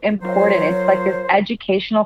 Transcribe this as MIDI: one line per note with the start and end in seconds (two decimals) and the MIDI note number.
0.22 1.27 54
0.22 1.36 65
0.22 1.36 70
0.22 1.36 72
0.22 1.27 73